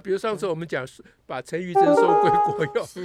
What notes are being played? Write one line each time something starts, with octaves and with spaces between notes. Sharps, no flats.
G4
D4
A#4
G#4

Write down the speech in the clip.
比如上次我们讲把陈玉珍收归国用，